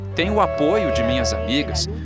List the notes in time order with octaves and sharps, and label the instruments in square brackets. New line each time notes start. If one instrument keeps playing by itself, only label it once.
[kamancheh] C#5 E5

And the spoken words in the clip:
Tenho o apoio de minhas amigas.